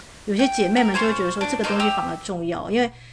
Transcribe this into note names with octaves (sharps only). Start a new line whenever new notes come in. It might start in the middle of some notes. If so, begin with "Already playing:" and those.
G5
A#4
C#4 F4 C5 G#5
D4
A#3 D#4 A4 C5
G4 E6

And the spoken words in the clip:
有些姐妹们就会觉得说这个东西反而重要，因为